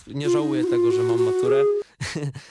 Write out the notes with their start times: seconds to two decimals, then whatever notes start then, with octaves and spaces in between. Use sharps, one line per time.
0.25 F4
0.36 F4
0.40 D#4
0.64 F#4
0.68 F4
0.90 F#4
1.09 F4
1.17 F#4
1.45 G#4